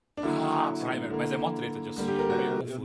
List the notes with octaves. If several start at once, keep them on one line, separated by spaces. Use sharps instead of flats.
D4
D3 F#3 A#3 E4
D3 A#3
D3 G3 A#3
G4
A#4
F#4